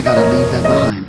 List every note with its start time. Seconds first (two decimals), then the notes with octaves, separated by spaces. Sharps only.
0.06 D#5
0.17 F2 A#4 C#5
0.33 F3
0.50 F2
0.64 C#3 D#5
0.73 C#5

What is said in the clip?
got to leave that behind,